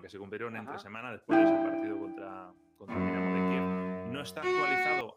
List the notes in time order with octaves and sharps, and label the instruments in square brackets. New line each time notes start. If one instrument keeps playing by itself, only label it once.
[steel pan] D4 E4 G5
[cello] F#2
F#4